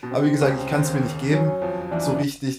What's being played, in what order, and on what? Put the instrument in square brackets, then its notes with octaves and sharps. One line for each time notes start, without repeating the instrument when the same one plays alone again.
[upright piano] B2
[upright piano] C3 [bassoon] C4
[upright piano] C#2 C#3
D#2 D#3
[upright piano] F#2 F#3 [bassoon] C#4
[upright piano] F2 F3
[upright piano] E2 E3 [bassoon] D4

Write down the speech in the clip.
Aber wie gesagt, ich kann es mir nicht geben. So richtig.